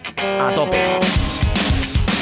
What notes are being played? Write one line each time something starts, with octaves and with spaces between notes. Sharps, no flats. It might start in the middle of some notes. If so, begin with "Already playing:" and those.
G3
F#3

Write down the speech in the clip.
a tope.